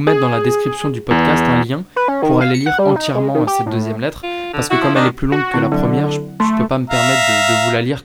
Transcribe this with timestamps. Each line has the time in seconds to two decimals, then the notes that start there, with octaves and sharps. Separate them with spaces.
0.07 G#4
1.11 E2
1.96 B4
2.08 C#4
2.22 D#3
2.41 F5
2.54 C#7
2.66 F#5
2.79 G3
2.96 D#4
3.15 G#3
3.34 D#3
3.47 G4
3.66 A2
4.23 F4
4.53 D3
4.70 E4 F#4
4.82 F3
4.95 D#3 D4
5.32 F#4
5.54 D3 C4 E4
5.72 D3 F#3
6.40 A3 C6
6.90 E5 F5 A#5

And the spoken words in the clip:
mettre dans la description du podcast un lien pour aller lire entièrement cette deuxième lettre, parce que comme elle est plus longue que la première, je ne peux pas me permettre de, vous la lire